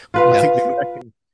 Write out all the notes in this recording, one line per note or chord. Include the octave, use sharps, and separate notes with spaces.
F4 B4 F5